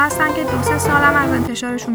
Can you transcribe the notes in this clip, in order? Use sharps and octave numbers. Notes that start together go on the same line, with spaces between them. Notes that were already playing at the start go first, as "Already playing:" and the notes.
C3 F3 C5
C5
F#1 B4
A#4
E2 C3 A4
E4
F#1 E4